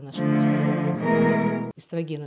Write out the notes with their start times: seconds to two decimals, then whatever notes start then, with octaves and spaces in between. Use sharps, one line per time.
0.15 D3 F3 A3
0.98 B2 E3 G#3 A3 A#4